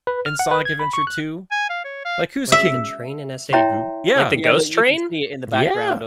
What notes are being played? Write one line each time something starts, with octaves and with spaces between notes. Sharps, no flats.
B4
F6
F#5
B4
G#6
B5
C#6
F#6
G#5
F5
C#5
F5
E5
E4 C#5 E5 G5 A#5 C6